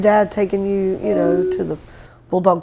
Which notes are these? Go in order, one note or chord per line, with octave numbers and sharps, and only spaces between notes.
D#5
D4
F#4